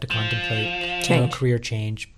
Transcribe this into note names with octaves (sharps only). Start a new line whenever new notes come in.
F3